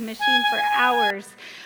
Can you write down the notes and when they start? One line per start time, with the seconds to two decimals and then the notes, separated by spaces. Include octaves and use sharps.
0.20 G#5
0.44 G#5
0.70 G#5
0.94 G#5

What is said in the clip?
machine for hours